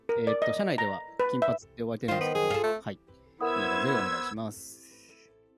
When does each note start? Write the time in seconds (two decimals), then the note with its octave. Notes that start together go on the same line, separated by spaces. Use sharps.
0.09 A#4
0.27 D5
0.42 D#5
0.78 A#5
1.20 B4
1.42 E5
2.08 D#3 F4 C5
2.21 B3
2.35 G#4
2.50 F4 A4
2.64 A3
3.41 B3 E4 A#4 C5 F#5 D#6 E6 G#6